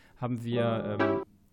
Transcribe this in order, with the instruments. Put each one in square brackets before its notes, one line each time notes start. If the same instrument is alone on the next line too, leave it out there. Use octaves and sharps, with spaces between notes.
[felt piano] E1 D5
[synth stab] C#4 E4 G4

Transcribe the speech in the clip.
haben wir ähm,